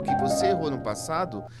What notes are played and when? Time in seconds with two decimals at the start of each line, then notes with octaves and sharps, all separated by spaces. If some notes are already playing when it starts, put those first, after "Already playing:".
Already playing: D#3 G#3 C#5
0.08 G5
0.19 F5
0.30 D#5
0.41 F5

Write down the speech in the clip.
que você errou no passado,